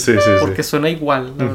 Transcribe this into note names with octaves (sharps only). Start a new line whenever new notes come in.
D5